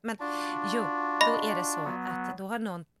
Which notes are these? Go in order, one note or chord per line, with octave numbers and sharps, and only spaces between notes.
D4 F4 F#4 D5
D#5 B5 A#6
F#3 B3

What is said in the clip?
Men jo, då är det så att då har någon